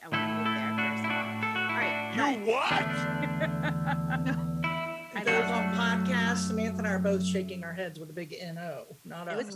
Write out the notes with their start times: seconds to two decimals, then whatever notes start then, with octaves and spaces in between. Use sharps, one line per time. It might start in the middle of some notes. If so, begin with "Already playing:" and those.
0.13 A2 A3 E4 A4
0.45 E4 A4
0.78 D4 F#4
1.04 E4
1.10 D4 F#4
1.43 A4
1.56 F#4
1.69 E4
1.81 D4 F#4
2.71 E2 D3 A3 D4
2.90 D4
4.64 E4
5.27 F#2 F#3 A3 D4 F#4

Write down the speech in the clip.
I want to move there, first of all. All right. You what? what? No. I Those on podcasts, Samantha and I are both shaking our heads with a big NO. Not it was us.